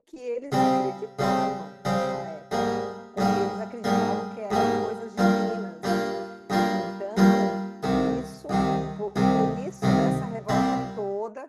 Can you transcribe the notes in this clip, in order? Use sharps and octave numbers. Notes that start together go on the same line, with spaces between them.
C#3 G3 C4
C#3 G3 C4
C#3 G3 C4
G#2 G3 A#3
G#2 G3 A#3
G#2 G3 A#3
G#2 G3 A#3
G2 G3 A#3 F4
G2 G3 A#3 F4
G2 G3 A#3 F4
G2 G3 A#3 F4
C2 C3 D#3
C2 C3 D#3
C2 C3 D#3
C2 C3 D#3
C2 A#2 G3 C4